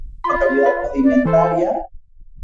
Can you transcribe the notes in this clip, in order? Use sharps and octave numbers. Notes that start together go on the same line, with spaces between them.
F4 B5 C6
B4
D5
E3 A4 C5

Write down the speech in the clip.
contabilidad rudimentaria.